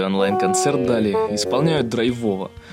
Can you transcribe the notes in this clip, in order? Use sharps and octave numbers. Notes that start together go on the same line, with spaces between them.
B3
F#4
F#2
A3
G#2
F#2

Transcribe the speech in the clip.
онлайн-концерт дали, исполняют драйвово.